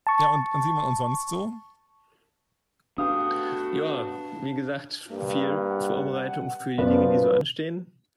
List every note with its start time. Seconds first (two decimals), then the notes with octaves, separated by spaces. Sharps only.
0.07 A5 C#6
2.98 A3 B3 D4 F#4 G4 F5 D#6
5.10 G2 A#3
5.70 F#5
6.78 F#1 F3 B3 B4 D5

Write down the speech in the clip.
ja, und, und Simon, und sonst so? Ja, wie gesagt, viel Vorbereitung für die Dinge, die so anstehen.